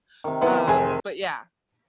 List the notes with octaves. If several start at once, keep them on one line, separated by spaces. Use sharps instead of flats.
C3 D#3
B3 E4 C6
F1 G#4 G#5